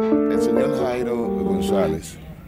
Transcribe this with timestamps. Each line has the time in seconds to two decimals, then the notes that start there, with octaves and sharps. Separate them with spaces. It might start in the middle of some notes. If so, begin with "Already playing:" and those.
Already playing: A3 A4
0.12 D4
0.34 A#3
0.56 C5
0.79 F#4
1.01 A#3
1.23 G3
1.46 G3
1.69 G4